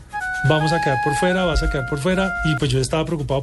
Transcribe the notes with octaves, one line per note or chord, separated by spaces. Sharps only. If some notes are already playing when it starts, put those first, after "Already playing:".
G#5
F#5
G#5
F#5
F5
F5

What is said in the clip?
vamos a quedar por fuera, vas a quedar por fuera, y pues yo estaba preocupado